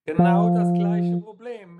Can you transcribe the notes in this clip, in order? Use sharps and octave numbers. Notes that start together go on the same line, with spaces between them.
F3